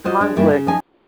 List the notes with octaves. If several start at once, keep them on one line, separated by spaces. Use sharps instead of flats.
F4 F#4 C5 D#5
G#3 D4
G2 E3 G3 A#3 E4 F4
C#3
F3 D#4 G#5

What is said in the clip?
conflict